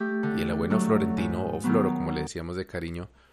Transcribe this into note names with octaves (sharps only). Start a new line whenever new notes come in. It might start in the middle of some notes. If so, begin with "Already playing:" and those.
Already playing: A3 G4
D3
F#3 A3
G#2
D#3 F#3 B3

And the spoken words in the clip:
y el abuelo Florentino, o Floro como le decíamos de cariño,